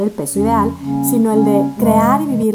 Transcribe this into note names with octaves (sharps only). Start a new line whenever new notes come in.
E2 C#3 F3 G#3 C#4
C#3 G3 A#3 C#4
C#3 G3 A#3 C#4
F2 C3 E3 G#3
C3 E3 G#3